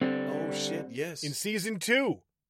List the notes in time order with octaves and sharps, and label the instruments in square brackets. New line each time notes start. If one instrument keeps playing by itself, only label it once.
[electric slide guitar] D3 G3 [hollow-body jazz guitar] C4